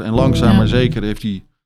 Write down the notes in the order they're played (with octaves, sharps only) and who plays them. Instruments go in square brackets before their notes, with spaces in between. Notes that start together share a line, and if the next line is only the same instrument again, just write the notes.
[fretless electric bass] D1 E3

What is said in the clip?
En langzaam ja. maar zeker heeft hij